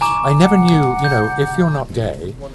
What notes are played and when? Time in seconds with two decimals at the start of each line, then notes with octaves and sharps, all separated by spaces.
0.01 G#5 A#5 C#6 D6
0.40 F#5
1.04 G6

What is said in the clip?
I never knew, you know, if you're not gay,